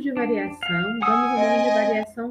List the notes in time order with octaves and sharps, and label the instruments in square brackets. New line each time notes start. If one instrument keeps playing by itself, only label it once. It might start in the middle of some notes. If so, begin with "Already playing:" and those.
[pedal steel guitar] D4
F5
[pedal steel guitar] F#5 D#6 E6 [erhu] G#5
[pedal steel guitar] C4 [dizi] D#5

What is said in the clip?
de variação damos o nome de variação